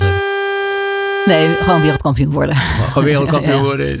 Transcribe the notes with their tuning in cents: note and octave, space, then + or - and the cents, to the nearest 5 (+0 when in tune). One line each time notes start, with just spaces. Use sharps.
G4 +20